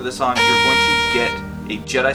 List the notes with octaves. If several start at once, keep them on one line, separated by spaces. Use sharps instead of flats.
A#4